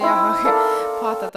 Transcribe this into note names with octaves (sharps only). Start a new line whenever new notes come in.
C4 D#4 E4
A4 A#4 D5 F5